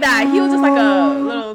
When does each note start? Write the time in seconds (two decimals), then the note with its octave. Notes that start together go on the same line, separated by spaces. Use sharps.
0.01 C#4